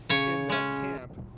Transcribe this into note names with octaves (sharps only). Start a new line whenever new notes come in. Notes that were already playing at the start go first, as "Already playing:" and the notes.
C#3 C#5
G#3 C#4